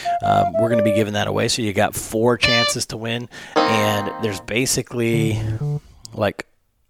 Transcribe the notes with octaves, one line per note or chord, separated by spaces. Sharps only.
F5
F5
E5
D5
D5
D#3 A#3 C4 D#4
D3
A2
D3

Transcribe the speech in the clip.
um, we're going to be giving that away. So you got four chances to win, and there's basically like